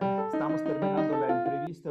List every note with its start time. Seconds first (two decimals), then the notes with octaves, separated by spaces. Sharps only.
0.01 G3
0.18 A4
0.33 D#4
0.49 D#4
0.66 D#4
0.82 G3
0.97 D#4
1.13 A4
1.29 F4
1.46 F4